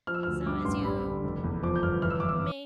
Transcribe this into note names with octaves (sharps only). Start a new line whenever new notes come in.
F3 F6
E6
D2 F6
G2 D6
A1 C6
G3 B5
D3
F1
E2
F3 D6
G6
G1 F6
E3 F6
E6
E3 D6
E6